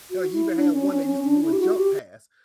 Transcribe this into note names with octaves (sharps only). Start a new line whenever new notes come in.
F#4
E4
D4
C#4
D4
C#4
C#4
D4
E4
G4
F#4
G4